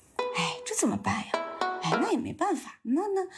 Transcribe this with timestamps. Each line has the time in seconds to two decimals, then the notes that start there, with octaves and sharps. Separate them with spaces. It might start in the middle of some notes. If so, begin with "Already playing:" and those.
0.19 B4
1.34 E4
1.61 F#4
1.92 E3 A#3